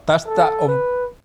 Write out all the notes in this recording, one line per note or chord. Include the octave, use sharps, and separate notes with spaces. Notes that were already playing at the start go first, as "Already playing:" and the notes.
A4
B4